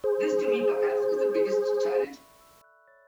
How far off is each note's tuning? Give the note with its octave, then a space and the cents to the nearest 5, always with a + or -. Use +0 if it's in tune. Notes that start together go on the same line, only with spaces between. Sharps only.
G#4 +0 C5 +5